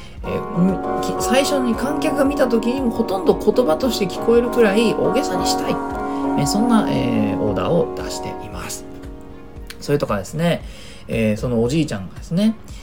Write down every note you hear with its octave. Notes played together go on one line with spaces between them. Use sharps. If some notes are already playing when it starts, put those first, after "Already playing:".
G#3 F#4 A#4
A#2 F#3 C#4
A#2 G#3 F#4
F#3 C#4 F#4
G#3 C#4 F#4
C#3 F#3 A#3
D#3 A#3 F#4
G#3 D#4 G#4
F#3 D#4 G#4
A#2 A#3 C#4 A#4
G#3 C#4 A#4
A#2 A#3 F#4 A#4
A#2 A#3 F#4 A#4
D#3 G#3 C#4 G#4
D#3 G#3 F#4 A#4
G#3 F#4 A#4
F#3 A#3 F#4 A#4
C#3 F#3 A#3
C#3 A#3 C#4
G#3 C#4 A#4
C#3 F#3 D#4 F#4
C#3 A#3 F#4
F#3 A#3 D#4 F#4
G#3 C#4 G#4
F#3 C#4 A#4
G#3 F#4 A#4
F#3 D#4 G#4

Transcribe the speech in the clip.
えー、最初に観客が見た時にもほとんど言葉として聞こえるくらい大げさにしたい、えそんな、え、オーダーを出しています。それとかですね、え、そのおじいちゃんがですね、